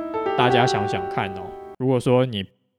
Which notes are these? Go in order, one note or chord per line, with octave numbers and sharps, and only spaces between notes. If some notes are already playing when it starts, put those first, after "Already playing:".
Already playing: D#4 E4
A4
G4
F#4
G4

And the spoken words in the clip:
大家想想看哦，如果说你